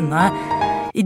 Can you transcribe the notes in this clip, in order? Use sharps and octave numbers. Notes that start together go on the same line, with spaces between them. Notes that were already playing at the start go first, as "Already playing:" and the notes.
Already playing: D#3 A#3
A#5
A#5
G#5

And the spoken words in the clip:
henne. I